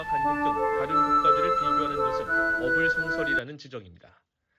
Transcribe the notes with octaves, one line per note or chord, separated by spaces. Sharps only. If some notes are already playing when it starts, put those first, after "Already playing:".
Already playing: A5
D4
A4 C5
D4 E6
A4 C5
D4
A4 C5
E4 F#6
B4 F#6
E4 F#6